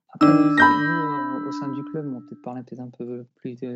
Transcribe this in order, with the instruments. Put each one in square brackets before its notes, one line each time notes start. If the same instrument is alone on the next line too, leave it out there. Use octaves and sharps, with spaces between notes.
[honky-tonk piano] D#3 [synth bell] D4 E6
[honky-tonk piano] B5 G6 A#6